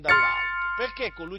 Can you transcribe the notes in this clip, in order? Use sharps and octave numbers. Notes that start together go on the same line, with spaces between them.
C6 F6 A6 C#7